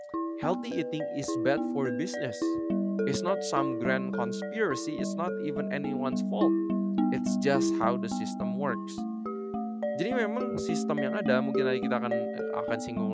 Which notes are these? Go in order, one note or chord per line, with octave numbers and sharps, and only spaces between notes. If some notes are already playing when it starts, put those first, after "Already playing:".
Already playing: D5
E4
B3
B4
D5
E4
B3
B4
D5
E4
G3
A4
D5
E4
G3
A4
D5
E4
G3
A4
G3
B3
G3
E4
G3
B3
G3
E4
G3
B3
G3
E4
A3
G4
A3
D5
A3
G4
A3
D5
A3
G4
A3
D5
A4
B3
G3